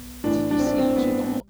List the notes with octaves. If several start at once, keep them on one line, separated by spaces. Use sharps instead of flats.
A2 E3 D4
D4
C4
D4
C4
B3
C4